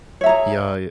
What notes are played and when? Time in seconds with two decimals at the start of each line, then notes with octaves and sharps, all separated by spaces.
0.21 C#5
0.24 E5
0.26 A#5
0.29 G#4